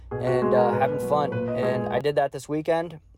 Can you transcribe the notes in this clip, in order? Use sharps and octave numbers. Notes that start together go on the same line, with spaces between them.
B2 G#4
F#4
G#3 G#4
A#4
B2 B4
F#3
A#2 B4
D#5
G#3 G#4